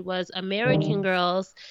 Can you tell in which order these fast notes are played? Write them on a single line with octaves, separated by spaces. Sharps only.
D3 G3 D#3